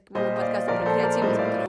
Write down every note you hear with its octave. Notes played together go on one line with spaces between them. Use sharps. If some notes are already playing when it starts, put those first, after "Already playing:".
A#2 G3 C5 D#5
D#5
D5 F5
A#2 F3 A#4 D5
A4 C5
A#4 D5
A2 G3 C5 D#5
D5 F5